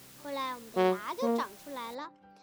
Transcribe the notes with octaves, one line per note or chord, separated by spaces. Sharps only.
F#3
A#3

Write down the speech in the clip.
后来我们的牙就长出来了。